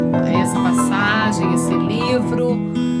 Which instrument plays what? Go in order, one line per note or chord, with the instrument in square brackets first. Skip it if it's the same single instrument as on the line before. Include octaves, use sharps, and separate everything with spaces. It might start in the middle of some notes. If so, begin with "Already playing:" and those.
Already playing: [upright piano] B3 D4 B4 D5
B2 C5 E5
B2 A5 C6
B3 B5 D6
D4 C6 E6
B2 B5 D6
D6
B2 A5 C6
B3 B5 D6
D4
B5 D6
B2
B5 D6
B2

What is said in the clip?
essa passagem, esse livro.